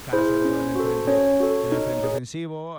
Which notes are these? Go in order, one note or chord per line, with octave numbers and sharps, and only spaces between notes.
E4 G#4 C5
C#4
F#4 A4
C#4 C#5
F#4 A4
D#4
G#4